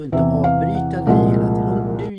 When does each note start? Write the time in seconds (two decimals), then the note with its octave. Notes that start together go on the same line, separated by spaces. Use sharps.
0.12 E2 C3 E3 E5
0.44 F5
0.75 F#5
1.07 C2 A#2 F3 G#3